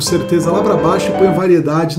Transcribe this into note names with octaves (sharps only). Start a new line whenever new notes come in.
G2 C5
E3 A3 D4 B4
A4
B4
G2 C5
D5
E3 A3 D4 F#5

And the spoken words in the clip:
certeza lá para baixo e ponho variedade